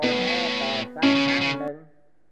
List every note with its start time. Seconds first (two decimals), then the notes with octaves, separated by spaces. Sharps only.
0.03 B2 B3
0.11 A2
0.19 F#2
0.27 A2
1.03 A2 C#4
1.15 C#3
1.28 B2
1.41 C#3